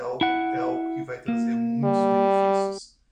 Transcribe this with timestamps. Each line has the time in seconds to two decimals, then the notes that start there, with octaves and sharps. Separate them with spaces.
0.21 E4 F#5
1.28 A#3
1.84 G3